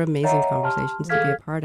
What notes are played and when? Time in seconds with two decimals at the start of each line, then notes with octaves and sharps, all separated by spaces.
0.23 C#5 D#5 E5 F#5 A#5
0.63 G4 A5 C6 F6
1.09 G#4 A4 F5 F6 G#6 B6